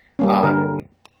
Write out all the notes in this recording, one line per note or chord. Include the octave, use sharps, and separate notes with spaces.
G3 A#3 C#4
D3 A#4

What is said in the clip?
Um,